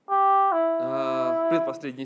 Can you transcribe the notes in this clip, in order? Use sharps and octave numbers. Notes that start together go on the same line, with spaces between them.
G4
E4